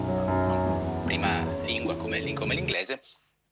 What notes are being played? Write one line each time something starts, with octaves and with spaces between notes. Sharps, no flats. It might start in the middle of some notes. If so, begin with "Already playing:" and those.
Already playing: B1 F#2
F#3
F#2
F#2
E2
B3
E2
E2
C#4
C#4
E3
A3
C#3
E1